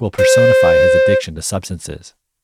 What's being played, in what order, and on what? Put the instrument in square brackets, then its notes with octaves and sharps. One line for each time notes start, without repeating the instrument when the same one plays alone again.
[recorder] C5